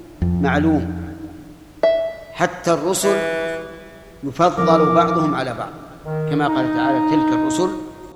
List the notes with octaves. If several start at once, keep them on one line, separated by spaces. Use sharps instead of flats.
F2
E5
E3
A#1 F2 E3 A#4 D6
D#3
D#4